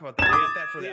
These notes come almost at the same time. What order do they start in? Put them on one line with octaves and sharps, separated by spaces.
E7 G#6 A6 D#6 D6